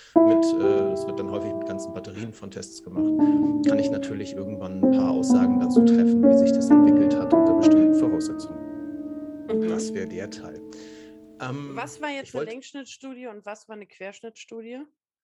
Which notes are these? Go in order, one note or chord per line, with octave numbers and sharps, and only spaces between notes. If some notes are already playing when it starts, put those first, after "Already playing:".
E4
G4
D#4
D4
D4
C#4
C4
B3
A#3
C#4
D4
E4
D#4
A3